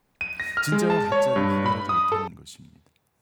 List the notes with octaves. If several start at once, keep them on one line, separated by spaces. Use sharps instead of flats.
D#7
A#6
F6
G#3
A5
C#5
G2
B5
D#6
A4